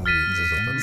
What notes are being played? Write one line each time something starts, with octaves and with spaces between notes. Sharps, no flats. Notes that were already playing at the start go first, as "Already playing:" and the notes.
F6 A6 B6 D#7